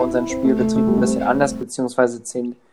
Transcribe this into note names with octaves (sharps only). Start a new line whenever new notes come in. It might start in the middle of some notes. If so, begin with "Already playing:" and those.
Already playing: E4
E4
C4
A3
A3
A3
G3
A3
C4